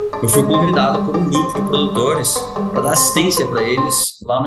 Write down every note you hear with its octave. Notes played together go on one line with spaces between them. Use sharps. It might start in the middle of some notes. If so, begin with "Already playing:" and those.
Already playing: G#4
D4
G#3
C4
G3
G3
G4
C4
G3
G3
C3
D4
B3
G3
C3
C4
F3
B4
G4
C4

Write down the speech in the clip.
eu fui convidado por um grupo de produtores para dar assistência para eles lá no